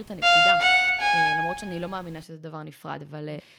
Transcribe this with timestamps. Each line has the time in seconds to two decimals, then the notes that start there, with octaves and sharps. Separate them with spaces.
0.23 F5
0.61 F#5
1.00 G#5